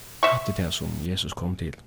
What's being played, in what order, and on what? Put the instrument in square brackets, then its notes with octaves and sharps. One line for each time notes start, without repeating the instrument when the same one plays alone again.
[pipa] E5 C#6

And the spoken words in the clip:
Hatt det som Jesus kom til.